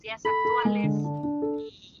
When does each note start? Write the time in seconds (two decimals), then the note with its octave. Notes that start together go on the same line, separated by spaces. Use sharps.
0.25 A4 B5
0.45 A4
0.65 G#3
0.84 D3
1.04 D4
1.23 D4
1.42 A4